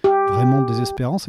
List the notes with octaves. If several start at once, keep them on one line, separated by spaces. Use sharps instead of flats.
G4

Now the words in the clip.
vraiment de désespérance.